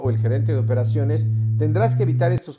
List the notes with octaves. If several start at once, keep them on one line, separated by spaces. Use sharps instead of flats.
A2
B2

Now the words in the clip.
o el gerente de operaciones, tendrás que evitar estos